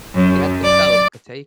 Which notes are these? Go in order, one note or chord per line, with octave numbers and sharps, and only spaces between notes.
F#2
D5